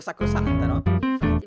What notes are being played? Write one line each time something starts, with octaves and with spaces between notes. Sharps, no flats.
F1 G#3
G#1 E2 C#4
F#2 F3 G3
C4
D#1 E2 A3 D4